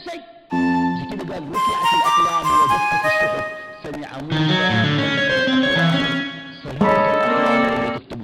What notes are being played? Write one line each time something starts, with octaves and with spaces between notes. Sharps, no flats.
F2 A5
C6
A#5
D6
C6
G#5
D#5
D#3
F#3
A2
D3
C#4
C#5
C5
C4
C#5
E3
C#4
G#3 A4 C#5 D#5 B5
A#3 C4 D5